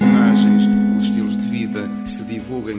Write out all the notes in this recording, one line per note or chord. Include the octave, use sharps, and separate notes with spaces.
G#3 B3 C4